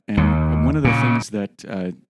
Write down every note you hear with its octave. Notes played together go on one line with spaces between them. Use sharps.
D#2
A#2 C#3